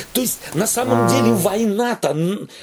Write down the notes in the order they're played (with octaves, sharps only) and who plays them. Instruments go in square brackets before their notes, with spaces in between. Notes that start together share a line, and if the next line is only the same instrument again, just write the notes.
[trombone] A#2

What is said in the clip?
То есть на самом деле война-то,